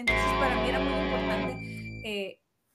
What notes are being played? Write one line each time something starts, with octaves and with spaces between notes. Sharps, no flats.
A1 F#2 F#4 G#4 C5 C7 D7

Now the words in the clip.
Entonces, para mí era muy importante eh,